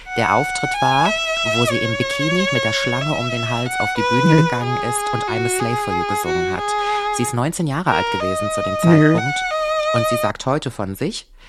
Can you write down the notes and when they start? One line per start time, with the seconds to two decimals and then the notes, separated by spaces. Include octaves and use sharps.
0.09 F#5
0.74 G#5
1.06 E5
1.71 C#5
3.01 E5
3.66 F#5
3.98 B4
4.63 G#4
5.28 F#4
5.61 G#4
6.26 F#4
6.58 G#4
7.88 A#4
8.20 D#5
9.18 F#5
9.50 D#5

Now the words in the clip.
der Auftritt war, wo sie im Bikini mit der Schlange um den Hals auf die Bühne mhm. gegangen ist und I'm a Slave for You gesungen hat. Sie ist 19 Jahre alt gewesen zu dem mhm. Zeitpunkt mhm. und sie sagt heute von sich,